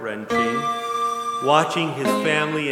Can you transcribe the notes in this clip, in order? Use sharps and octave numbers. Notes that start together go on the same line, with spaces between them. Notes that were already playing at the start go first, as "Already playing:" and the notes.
A#3 D6 B6
G#3 C4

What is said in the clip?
wrenching, watching his family